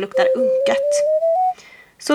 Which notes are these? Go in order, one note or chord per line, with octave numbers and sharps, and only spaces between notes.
C5
C5
C#5
D5
D#5
E5
F#5